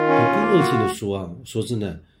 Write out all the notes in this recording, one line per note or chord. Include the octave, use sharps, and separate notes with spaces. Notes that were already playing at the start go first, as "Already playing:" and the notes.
Already playing: D#3 F4
C#4
D#2
A#3
F#4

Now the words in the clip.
读功能性的书啊，说真的，